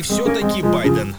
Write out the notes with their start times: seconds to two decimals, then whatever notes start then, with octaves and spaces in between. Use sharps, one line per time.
0.09 G#3 C4
0.25 A#3 C#4
0.41 G#3 C4
0.63 F3 G#3
0.84 C#3 F3